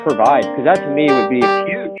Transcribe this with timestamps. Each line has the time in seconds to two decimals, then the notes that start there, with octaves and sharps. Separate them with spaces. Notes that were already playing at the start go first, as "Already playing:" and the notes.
Already playing: A#3 A#4
0.10 D4
0.25 C4
0.42 A#3
0.75 G3
1.08 A#3 G4
1.42 G3 G4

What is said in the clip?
provide? Because that to me would be huge.